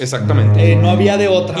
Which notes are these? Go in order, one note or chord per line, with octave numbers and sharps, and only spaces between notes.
G#2